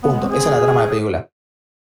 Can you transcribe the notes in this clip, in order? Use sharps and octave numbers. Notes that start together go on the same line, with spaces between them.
B3
G#3
C4
G#4